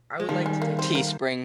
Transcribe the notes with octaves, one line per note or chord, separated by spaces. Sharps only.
G#3
D#3 F3 G3
G#3
A#3
C4
A#3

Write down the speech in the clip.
I would like to take this, Teespring